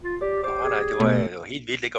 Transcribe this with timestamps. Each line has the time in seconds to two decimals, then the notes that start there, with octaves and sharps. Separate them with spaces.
0.04 F4
0.21 G4 D5
0.43 G4 C5 D6
0.64 G#4
1.00 B2 A3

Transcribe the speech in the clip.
Åh oh, nej, det var jo helt vildt, ikke?